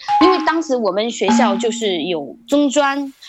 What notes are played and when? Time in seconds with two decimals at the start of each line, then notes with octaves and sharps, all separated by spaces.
0.08 G#5
0.21 D#4
1.28 A#3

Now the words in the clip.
因为当时我们学校就是有中专，